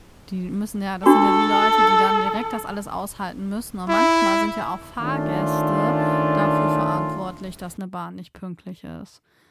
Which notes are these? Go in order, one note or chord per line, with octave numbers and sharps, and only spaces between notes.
D4 F#4 A4 C#6
E4
D#3 A3 C#4 D4 F4